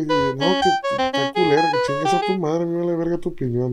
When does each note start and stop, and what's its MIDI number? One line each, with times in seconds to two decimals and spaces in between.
0.10 0.29 71
0.41 0.58 61
0.62 0.76 79
0.84 0.94 73
0.99 1.08 60
1.14 1.27 61
1.36 1.57 68
1.57 1.71 80
1.73 1.83 71
1.88 2.00 73
2.05 2.19 67
2.22 2.33 68